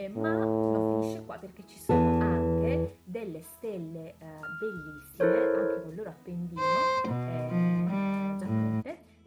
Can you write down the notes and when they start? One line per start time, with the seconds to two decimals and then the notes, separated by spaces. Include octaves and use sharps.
0.17 A2
1.89 E2 E3 B3 A4
4.43 F6
5.20 E4 A4 A#4 C5 C#5
6.59 C5
7.08 B2
7.50 F3
7.90 G3
8.45 A2